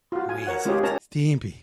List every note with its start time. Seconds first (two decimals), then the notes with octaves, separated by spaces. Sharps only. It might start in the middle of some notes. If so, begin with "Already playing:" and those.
0.12 F4 F#4
0.29 G#5
0.47 A#4 C#5 F#5
0.65 G#3 C#4 F4 G4 G#4 C#5
0.83 C#4 A#4 C#5 A5 A#5